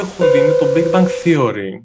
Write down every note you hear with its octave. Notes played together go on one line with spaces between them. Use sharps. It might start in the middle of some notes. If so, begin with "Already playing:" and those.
B4 C5